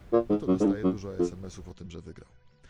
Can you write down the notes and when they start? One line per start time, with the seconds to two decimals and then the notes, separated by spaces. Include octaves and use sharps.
0.13 A#2
0.30 G#2
0.48 F#2
0.60 G#2
0.65 G2
0.83 F#2
1.19 F2